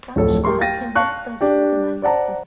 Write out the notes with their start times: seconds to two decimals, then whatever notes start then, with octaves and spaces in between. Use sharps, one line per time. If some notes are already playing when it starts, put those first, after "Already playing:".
0.16 D1 F2 A4 C#5
0.44 G4 A#4 C6 C#6
0.61 F5 G5 A6 A#6 D#7
0.95 F5 A5 C#6 F#6
1.41 D4 G4 G5
2.02 C5 D5 F#5 A5 A#5